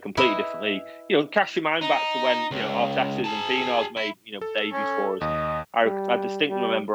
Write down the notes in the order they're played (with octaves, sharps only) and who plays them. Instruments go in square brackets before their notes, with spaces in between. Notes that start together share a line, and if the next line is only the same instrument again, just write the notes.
[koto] E4 B4 D#5 G#5
[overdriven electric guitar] D#4
C#2
G#4 A5
E4
[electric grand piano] A4
[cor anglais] C#4
[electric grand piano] D#2 [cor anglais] D#5
[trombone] G3
G3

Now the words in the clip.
completely different league. You know, cast your mind back to when, you know, Arteta's and Pienaar's made, you know, debuts for us. And I, I distinctly remember